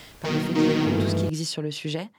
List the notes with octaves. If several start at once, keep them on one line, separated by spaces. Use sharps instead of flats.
B2 D#3 F#3 A#3
B2 D#3 F#3 A#3
G2 E3 A3